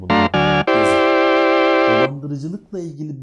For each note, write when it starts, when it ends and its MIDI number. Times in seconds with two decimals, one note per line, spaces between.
0.10 0.26 42
0.10 0.26 57
0.10 0.26 62
0.10 0.26 77
0.10 0.26 82
0.10 0.26 84
0.34 0.61 38
0.34 0.61 54
0.34 0.61 74
0.34 0.61 80
0.34 0.61 89
0.67 2.05 64
0.67 2.05 67
0.67 2.05 72
0.67 2.05 74